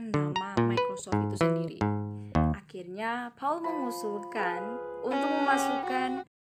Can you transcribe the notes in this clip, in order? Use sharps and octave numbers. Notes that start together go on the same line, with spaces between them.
D3
A#5
A#2
B4
G#2
E3
G#2
D#2
F3 B5
G#4 B4 F5
C#4
G4 F#5
F#4 C#6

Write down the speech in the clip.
nama Microsoft itu sendiri. Akhirnya, Paul mengusulkan untuk memasukkan